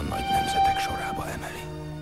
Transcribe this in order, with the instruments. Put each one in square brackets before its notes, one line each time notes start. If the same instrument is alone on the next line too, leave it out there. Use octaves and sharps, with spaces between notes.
[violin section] G5